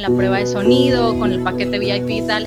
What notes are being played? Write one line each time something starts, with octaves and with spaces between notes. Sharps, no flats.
B2
B3
B2
E4
B2
B3
B2
E4